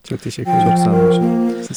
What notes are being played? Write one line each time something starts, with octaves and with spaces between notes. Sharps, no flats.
F3 G5
A#4
A#3